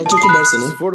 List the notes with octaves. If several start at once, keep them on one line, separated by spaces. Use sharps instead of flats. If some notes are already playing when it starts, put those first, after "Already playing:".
A5
D#6
C7
B5
F#6